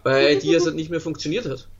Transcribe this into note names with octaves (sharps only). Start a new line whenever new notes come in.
F4
G4
G4
F4